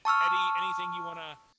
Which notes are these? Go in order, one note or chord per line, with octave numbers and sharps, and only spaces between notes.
A5 C#6 E6 F6